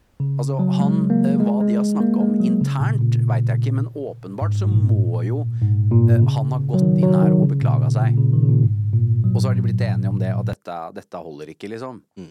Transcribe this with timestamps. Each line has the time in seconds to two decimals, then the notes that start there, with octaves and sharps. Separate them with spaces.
0.20 C#3
0.59 F#3
0.80 G#3
1.10 A#3
1.40 G#3
1.61 G#3
2.00 A#3
2.20 G#3
2.40 F#3
2.61 C#3
2.80 A#2
3.01 A#2
4.41 G#2
4.65 G#2
4.71 A#2
5.62 G#2
5.91 A#2
6.22 C#3
6.74 F#3
6.82 D#3
7.02 F#3
7.22 D#3
7.43 C#3
7.62 A#2
8.02 A#2
8.17 C#3
8.33 D#3
8.42 C#3
8.48 A#2
8.63 G#2
8.94 A#2
9.24 F#3